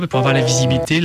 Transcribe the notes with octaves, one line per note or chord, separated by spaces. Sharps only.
G3
E3
D#3
E3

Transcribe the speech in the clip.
Bah, Pour avoir la visibilité, Hmm.